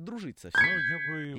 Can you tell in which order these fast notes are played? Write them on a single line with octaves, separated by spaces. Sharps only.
G6 G#6 C#7 B6